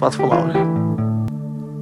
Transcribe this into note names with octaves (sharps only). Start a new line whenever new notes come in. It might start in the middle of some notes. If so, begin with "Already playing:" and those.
G4
E3 F4
E3 G4
A2
A2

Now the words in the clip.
łatwo małych,